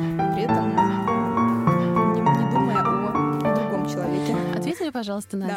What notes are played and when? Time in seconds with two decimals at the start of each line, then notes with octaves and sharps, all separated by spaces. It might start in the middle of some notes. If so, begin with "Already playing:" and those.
Already playing: E3
0.19 G3 G5
0.49 A2 A5
0.78 G3 A#5
1.07 A#3 C#6
1.37 A#2 C#6
1.67 F3 C#6
1.96 A3 C#6
2.26 C#3 A#5
2.55 G3 A#5
2.75 E6
2.85 A#3 D6
3.15 D3 C#6
3.45 A3 D5
3.74 D3
4.04 D3
4.34 F3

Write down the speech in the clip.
при этом не, не думая о другом человеке. Ответь мне, пожалуйста, на да.